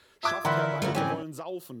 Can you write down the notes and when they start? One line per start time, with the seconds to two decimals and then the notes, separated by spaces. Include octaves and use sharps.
0.23 F4 E5 D6 G#6
0.45 D3 E3 A#4 E5 F#5 B5 C6
0.82 G2 C#3 A3 B3 F#4 A#4
0.95 F2 A2 E3 C4 C#4 G4 G#5